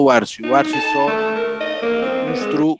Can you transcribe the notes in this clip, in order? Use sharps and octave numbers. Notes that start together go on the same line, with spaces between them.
D#4
A5
A3
A#4
D#5
A#3
C4
B3
G#3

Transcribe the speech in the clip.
o Archie. O Archie só mostrou